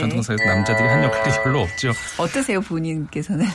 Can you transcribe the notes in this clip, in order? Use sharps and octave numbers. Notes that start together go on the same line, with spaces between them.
A2 A6 B6